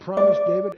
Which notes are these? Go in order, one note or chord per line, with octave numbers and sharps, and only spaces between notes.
D5